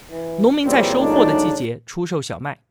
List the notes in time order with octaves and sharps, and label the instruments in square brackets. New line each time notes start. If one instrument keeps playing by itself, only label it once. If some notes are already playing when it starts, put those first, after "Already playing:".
[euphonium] E3
[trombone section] E2 G3 C4 [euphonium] A#2 [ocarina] C#5
[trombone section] C#2 C#3 D4 [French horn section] F#3 A3 D#4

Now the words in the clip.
农民在收获的季节出售小麦。